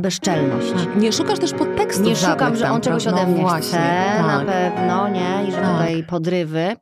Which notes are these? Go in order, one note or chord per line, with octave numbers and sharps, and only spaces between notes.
D#4
B2 F#3 C#4
A#3
B2 F#3
C#3 F#3
B2 F#3 G#4
A#4
B2 F#3 B4
C#5
D#5
F5
C#3 G#3
C#3 G#3
C#3 F#3 F#5
B2 G#3
A#2 G#3 F#5
B2 G#3
G#5
A#2 G#3 F#5
C#3 F#3
D#5
A#2 G#3 F5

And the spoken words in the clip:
bezczelność. Tak. Nie szukasz też podtekstów Nie szukam, że tam, on czegoś ode mnie no właśnie, chce, na tak. pewno, nie? I że Tak. tutaj podrywy.